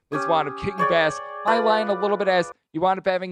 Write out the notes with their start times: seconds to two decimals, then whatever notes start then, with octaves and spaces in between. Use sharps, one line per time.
0.12 C#4 G4 G#5 D#6
0.78 G#4 C#5 D5 G5
1.47 F4 B4 D5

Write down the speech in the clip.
This wound up kicking past my line a little bit as you wound up having